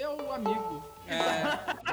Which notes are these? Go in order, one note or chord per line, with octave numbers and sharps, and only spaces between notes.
D5
A4
F#3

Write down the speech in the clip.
é o amigo. É,